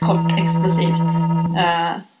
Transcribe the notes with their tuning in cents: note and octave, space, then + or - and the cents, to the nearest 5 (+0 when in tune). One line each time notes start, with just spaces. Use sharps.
E3 +15 A#5 +0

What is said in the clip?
kort, explosivt, eh,